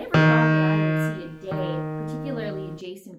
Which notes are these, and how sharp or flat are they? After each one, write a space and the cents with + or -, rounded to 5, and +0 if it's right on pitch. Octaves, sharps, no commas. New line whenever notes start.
D#3 +10
D#3 -5